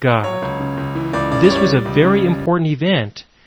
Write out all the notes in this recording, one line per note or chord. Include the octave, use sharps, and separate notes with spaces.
F#3 C#5
C#2
C#3
C#2
E3
C#2 D5
C#3 D5
D5
G3 C#5
D5
G3
C#2
C#3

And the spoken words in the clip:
God. This was a very important event.